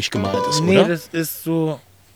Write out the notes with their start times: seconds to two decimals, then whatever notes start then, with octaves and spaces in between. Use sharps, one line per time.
0.15 G#3
0.25 D4
0.34 B4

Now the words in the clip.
ich, gemalt ist, nee, oder? das ist so,